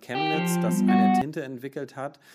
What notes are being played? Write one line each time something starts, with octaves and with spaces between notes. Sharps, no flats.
G4
F3
G3 B3
F#4